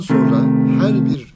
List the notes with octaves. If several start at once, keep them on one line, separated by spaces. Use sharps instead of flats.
C3 D#3 A3